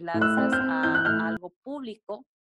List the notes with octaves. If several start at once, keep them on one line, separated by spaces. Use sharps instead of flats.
A2
E6 F#6
C4
F6 G6
C4
E3 G6
F#6
A2 F6 G6